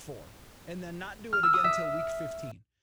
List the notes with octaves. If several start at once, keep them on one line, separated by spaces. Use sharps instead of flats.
F6
E6
D#6
E5